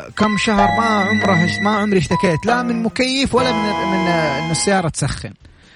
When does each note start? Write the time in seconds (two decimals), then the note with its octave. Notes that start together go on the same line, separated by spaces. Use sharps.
0.20 C6 B6
0.58 G#2 D5 F5 G#5 B6
1.21 A#3
2.11 B5
2.48 F3 D#5 F#5
3.37 E2 E3 A#3 E4 E5 G#5 B5 C6